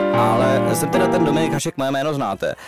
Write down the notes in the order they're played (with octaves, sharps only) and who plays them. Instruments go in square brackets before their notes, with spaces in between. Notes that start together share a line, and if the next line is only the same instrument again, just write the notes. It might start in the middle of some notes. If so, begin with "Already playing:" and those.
Already playing: [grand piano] G3 D4 F4
A#2
G3 D4 F4
E3
A#3 E4 G4
E3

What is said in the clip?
Ale jsem teda ten Dominik Hašek, moje jméno znáte.